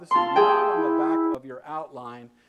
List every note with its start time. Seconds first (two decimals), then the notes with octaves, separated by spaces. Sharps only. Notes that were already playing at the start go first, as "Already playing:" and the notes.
0.11 F4 A5 C6
0.36 G#4 E5 G5
0.76 E4